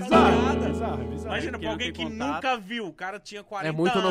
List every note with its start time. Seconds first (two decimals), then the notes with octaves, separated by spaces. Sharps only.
0.12 E2 A3 B3 C#4 F#4 D6